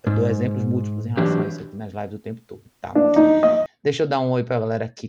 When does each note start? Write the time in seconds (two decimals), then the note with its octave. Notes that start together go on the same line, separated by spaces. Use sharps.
0.07 G#2
1.17 E3 F#3 D4 G4
2.95 D4
3.16 D#4
3.43 D#5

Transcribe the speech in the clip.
Eu dou exemplos múltiplos em relação a isso aqui nas lives o tempo todo, tá? Deixa eu dar um oi pra galera aqui.